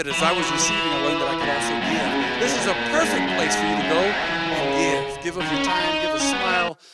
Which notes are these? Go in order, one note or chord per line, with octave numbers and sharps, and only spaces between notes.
E3
F#3
E3
E3
A#2
F#2
G#2
F#2
C#3
B2
C#3
B2
A#2
G#2
F#2
F#2
G#2
F#2
G#2
E3
D#3
C#3
D#3
C#4
D#4
D#4
C#4
B3
A#3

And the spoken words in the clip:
And as I was receiving, I learned that I could also give. This is a perfect place for you to go and give. Give of your time, give a smile,